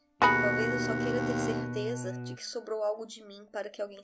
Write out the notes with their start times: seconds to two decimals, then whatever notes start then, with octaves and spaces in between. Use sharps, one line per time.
0.22 D#2 B2 D#4 G#4 B5 F#6 A#6 C#7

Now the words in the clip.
Talvez eu só queira ter certeza de que sobrou algo de mim para que alguém